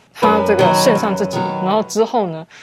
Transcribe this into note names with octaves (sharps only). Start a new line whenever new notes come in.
F#2 B4
D#3 F#3
F#2
D#3 F#3